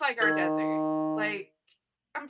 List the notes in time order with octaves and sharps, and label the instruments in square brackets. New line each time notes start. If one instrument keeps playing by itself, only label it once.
[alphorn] D#3 [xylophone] A#4 G#6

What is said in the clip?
like our desert. Like, I'm